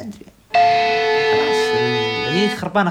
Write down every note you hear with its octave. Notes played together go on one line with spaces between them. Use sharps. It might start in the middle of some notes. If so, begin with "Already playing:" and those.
B3 A4 F5 A5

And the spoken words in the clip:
أدري. خلاص هي خربانة